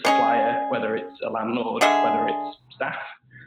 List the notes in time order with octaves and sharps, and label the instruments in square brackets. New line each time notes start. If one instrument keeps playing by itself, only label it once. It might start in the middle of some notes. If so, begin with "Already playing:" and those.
[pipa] G#3 C#4 G#4
D3 G#3 G#4 E5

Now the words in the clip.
supplier, whether it's a landlord, whether it's staff.